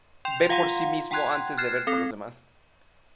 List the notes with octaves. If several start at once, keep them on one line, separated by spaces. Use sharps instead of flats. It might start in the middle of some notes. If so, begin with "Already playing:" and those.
G5 C6 G6 E7 F7
F4 F5 F#5 A#5 C6
F#5 G5 A#5 C6 F#6 G#6
F6 F#6 G#6 A6 C7 E7
C4 A4 A#6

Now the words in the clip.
ve por sí mismo antes de ver por los demás.